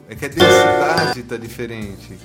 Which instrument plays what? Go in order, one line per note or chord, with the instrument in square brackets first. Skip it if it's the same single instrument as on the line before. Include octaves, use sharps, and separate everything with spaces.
[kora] D4 F4 F#4 [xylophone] A#4 C5
[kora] B3 [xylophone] G6